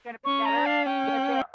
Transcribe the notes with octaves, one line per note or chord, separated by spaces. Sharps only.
C#4 C#6
A#5
D4
F5
C#4 G5